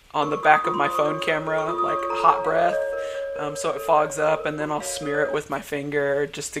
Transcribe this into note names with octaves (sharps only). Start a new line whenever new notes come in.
A#4 C#6
C#6
F#4 D#6
D#6
F4 C#6
C6
C5 D#6
C#6
C#5 C#6
A#4
A4
C#6
F4 D#6
D#6
C#5 C#6
C#6
A4 A#5
A#5
C#5
F5
A4
D#5
C#5
A#4
C#5
A#4
C#5
A4
C#5
A4
A#4
F#4
C#5 F5
A4
C#5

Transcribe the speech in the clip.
on the back of my phone camera like hot breath, um, so it fogs up, and then I'll smear it with my finger just to